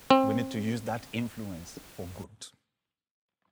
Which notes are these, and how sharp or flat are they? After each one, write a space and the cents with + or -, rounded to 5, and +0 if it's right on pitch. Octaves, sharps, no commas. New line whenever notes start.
C4 +25